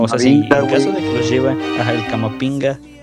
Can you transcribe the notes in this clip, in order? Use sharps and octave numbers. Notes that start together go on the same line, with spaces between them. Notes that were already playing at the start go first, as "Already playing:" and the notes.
F#5
D#4 G5
G2 A#4
G4 D#5 F#5
C4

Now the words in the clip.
O sea, si Camavinga, en caso de que los llevan, ajá, el Camapinga,